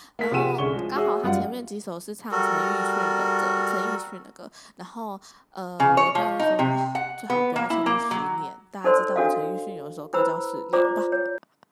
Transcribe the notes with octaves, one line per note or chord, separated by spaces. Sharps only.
A#3 B6
C3 F3 G#4 F#5 D#7 E7
C2 D3 C#4 G#4 C#6 G7
F3 G#3
F#4 G#4 C#5 E5 E6
F#2 G3 F4 F#5
G3 F#4 A4 A#4
C#3
C#5
F3
D#4
C3
F#5
B3
A#3
E4
A#3
F#3
D#4 A4 A#4 C5 D5 C6
D4 F#4 A4 D#5 F5
E4 B4 C5 A#5 B5 E6
F4 C5 D5 A#5 D6
C#5